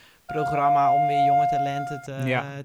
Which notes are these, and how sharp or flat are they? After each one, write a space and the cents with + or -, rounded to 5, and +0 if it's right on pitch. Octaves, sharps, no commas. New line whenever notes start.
F5 +15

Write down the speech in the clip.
programma om weer jonge talenten te, Ja.